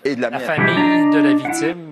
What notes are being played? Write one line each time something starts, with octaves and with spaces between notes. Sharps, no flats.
B2 E3 G3 G#3 E4 G4
D4 D5 D#5 A#5
E4 F#5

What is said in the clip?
Et de la mienne. famille de la victime.